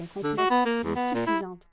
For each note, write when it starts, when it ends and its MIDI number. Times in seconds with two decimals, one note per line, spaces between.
0.24 0.33 50
0.38 0.46 66
0.51 0.64 59
0.65 0.82 58
0.84 0.92 40
0.96 1.11 59
1.14 1.24 46
1.27 1.38 64